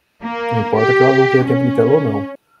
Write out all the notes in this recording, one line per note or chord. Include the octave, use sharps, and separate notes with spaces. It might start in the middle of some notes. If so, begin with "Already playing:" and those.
A#3
G4
C#4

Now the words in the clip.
Não importa que ela não tenha tempo de tela ou não.